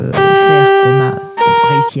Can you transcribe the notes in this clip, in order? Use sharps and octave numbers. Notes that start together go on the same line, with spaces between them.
G4
A#4